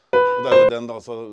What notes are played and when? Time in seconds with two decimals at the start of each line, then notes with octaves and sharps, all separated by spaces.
0.13 B4
0.52 C5